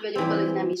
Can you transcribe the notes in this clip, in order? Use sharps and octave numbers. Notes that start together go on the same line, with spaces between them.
E3 G3 C4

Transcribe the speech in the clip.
vagyok, hogy nem is